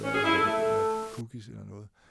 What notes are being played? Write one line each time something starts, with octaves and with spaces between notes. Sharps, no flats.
C#4
G#4
E4
A4
A3